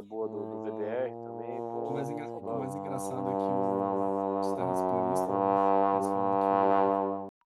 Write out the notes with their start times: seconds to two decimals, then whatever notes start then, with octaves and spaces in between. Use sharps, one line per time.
0.24 A2
0.96 A#2
2.40 G2
3.12 G2
4.56 F#2
5.28 G2
6.00 G2